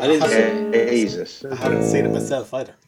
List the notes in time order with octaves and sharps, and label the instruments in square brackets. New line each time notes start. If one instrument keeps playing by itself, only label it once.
[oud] G#3 A3 D4
[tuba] A1 [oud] F#3 A#3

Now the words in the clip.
I didn't haven't- Jesus. I haven't seen it myself either.